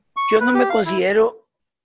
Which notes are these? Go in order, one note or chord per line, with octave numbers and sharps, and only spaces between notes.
C#6
B4
G4
F5
E4